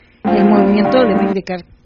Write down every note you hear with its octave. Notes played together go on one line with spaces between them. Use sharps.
A2 F3 C4 F4
A#2 G3 D4 F4
G2 D#3 G3 D4 F4
A2 G3 A#3 D#4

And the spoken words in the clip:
el movimiento le va a indicar